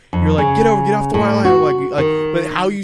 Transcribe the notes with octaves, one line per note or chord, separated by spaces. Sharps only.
F2
C#3
A2
F#4
D#3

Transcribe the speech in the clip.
You're like, get over, get off the white line, or like, like, but how you